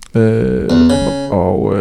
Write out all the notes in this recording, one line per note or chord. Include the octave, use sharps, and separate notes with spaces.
E2
C#3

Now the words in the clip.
Uh, og, og, uh,